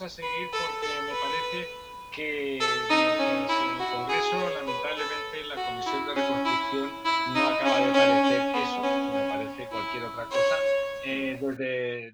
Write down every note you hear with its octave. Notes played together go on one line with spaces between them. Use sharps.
B4
A4
A4
B4
A4
D#4
C#4
E4
F#4
G#4
C#5
B4
A4
F#4
E4
C#4
E4
E4
D#4
C#4
C#4
C#4
B3
C#4
C#4
E4
C#5